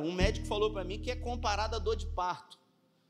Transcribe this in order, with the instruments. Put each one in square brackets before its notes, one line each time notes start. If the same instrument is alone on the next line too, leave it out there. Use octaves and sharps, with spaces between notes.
[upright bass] D#1 D#4